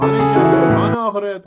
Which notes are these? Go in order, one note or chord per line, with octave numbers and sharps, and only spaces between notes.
C#3 A4
C#3 G#4
E3 F#4
E4
E3 C#4
B3
A2